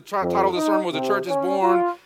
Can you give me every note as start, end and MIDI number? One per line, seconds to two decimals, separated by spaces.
0.22 0.49 41
0.56 0.80 63
0.92 1.18 48
1.28 1.56 61
1.62 1.91 65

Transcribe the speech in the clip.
title of the sermon was The Church is Born.